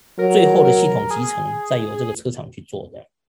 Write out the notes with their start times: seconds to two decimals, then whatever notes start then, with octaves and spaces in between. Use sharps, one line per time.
0.19 F#3 A#4
0.65 A#4
1.10 G#4